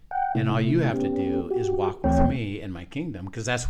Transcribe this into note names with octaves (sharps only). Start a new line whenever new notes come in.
F#5 G5
C3 A3 E4
B3 C#4 G4
F#4 G4
D2 E3 A3 C4 C#5 G5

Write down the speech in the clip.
And all you have to do is walk with me in my kingdom because that's